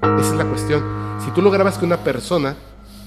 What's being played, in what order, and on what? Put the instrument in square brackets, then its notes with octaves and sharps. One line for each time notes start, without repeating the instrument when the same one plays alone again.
[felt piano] G#2 A#4 E6